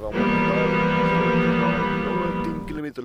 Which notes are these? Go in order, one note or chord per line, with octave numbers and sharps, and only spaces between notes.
E3 F3 G3 A#3 B3